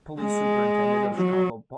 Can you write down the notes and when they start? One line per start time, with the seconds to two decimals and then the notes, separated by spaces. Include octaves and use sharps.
0.20 G#3
1.15 F#3